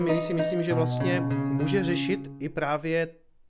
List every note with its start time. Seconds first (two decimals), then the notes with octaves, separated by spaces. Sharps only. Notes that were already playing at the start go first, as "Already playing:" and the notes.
Already playing: E3
0.09 D#4
0.39 D#4
0.70 B2
1.00 C#3
1.30 C#3
1.60 C#3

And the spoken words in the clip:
míry si myslím, že vlastně může řešit i právě,